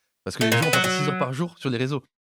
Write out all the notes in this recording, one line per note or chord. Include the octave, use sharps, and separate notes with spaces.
A3
A#2
B3
F#3
F#3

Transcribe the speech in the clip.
Parce que les gens passaient 6 heures par jour sur les réseaux.